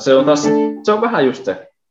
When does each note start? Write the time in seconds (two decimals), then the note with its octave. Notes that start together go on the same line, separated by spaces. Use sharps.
0.18 D3
0.43 A3 D4 A4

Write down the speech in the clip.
se on taas se on vähän just se